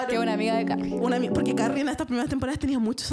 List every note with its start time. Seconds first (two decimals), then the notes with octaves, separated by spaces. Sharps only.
0.11 F#3 C#4 F4
0.51 F#3 A3 C#4 G#4
0.91 F#3 B3 D4 G#4
1.31 C#3 G#3 B3 D4 F#4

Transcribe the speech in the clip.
Sí, que una amiga de Carrie Una, porque Carrie en estas primeras temporadas tenía muchos